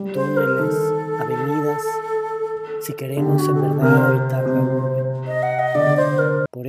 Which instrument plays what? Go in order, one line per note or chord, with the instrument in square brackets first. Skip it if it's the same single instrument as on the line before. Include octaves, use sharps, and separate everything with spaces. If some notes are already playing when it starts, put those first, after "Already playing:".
Already playing: [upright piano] G3
[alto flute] C5
A#4
[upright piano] D#3 [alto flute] A4
[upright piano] D3 [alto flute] G4
[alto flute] F#4
A4
G4
A4
[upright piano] C3 [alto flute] A#4
[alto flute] C5
C5
[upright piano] C3
[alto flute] D#5
F#5
D#5
[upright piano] D3 [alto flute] D5
[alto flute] C5
A#4